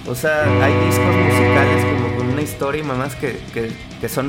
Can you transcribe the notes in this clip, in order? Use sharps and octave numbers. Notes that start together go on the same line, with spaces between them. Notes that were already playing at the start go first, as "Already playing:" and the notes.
G2 B2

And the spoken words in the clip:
O sea, hay discos musicales como con una historia y mamás que, que, que son